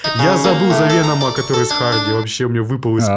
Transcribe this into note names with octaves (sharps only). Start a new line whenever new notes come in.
D#4
C#3
A#3
A2
A4
A#5
D5
C#6
A4
D4
D4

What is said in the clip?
Я забыл за Венома, который с Харди. Вообще у меня выпал из а.